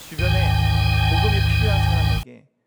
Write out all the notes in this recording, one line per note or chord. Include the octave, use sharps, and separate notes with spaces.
A1 D2 G#2 D#3 G5 G#5